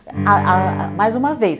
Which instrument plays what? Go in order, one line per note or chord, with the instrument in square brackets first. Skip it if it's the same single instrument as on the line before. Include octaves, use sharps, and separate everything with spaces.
[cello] G2 D3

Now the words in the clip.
a, a, mais uma vez,